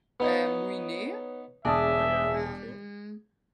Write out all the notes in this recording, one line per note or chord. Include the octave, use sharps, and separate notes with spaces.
B3 D#4 B4 C#5
E1 D4 G#4 E5 G#5 A5 D#6